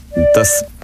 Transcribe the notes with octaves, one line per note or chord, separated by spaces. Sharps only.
D5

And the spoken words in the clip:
das,